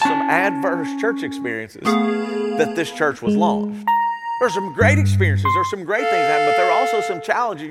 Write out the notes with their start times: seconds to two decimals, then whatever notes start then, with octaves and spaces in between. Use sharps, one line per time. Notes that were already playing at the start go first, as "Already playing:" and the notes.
0.02 C#4 A5
1.85 A3 B3 G#4 F5
3.27 G#3
3.87 A#5
4.81 G2
5.45 C6
5.96 A4 F5